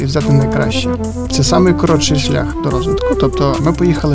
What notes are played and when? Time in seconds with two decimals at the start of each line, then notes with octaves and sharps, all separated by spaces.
0.20 A3
0.73 C4
0.82 B3
0.98 A3
1.14 B3
1.29 C4
1.45 B3
1.65 D4
1.86 D4
2.06 C4
2.22 B3
2.38 D4
2.53 E4
2.69 F#4
2.84 G4
3.00 B4
3.15 G4
3.31 F#4
3.46 E4
3.62 D4
3.78 D4